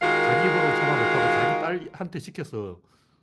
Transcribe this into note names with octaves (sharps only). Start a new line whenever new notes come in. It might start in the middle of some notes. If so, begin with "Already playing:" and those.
D#3 G#3 F4 F#4 A#4 F5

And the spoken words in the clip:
자기 입으로는 참아 못하고 자기 딸한테 시켜서,